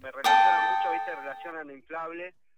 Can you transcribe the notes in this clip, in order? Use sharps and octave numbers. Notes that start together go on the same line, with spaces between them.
A4 G5 D#6